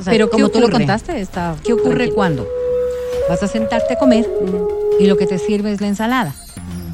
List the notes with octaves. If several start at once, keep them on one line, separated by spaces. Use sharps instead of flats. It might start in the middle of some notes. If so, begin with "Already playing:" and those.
B4
A#4
G#4
G#4
B4
C#5
D#5
E5
D#5
G#4
F#4
G#4
F#4
G#4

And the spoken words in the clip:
O sea, Pero ¿qué como tú lo contaste, está. ¿Qué ocurre tranquilo. cuando vas a sentarte a comer y lo que te sirve es la ensalada?